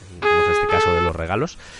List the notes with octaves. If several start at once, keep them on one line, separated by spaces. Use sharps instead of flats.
G#4
A4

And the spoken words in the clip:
como es este caso de los regalos,